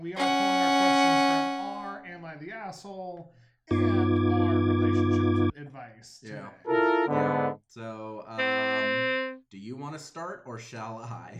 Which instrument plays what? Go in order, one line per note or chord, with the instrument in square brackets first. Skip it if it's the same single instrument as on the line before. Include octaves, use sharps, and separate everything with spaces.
[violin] C#4 F#5
[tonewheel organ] G2 B3 D#4 F4 D6 G#6
[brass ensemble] E4 F4 A4 A#4
G#2 D3 B3
[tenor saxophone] C4